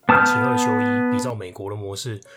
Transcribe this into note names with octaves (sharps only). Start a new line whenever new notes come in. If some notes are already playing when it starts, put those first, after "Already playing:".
B3 A5 D#6 F6 G6